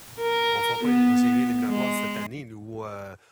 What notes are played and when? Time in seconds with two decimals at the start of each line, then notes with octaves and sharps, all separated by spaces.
0.20 A#4
0.84 B3
1.68 G#3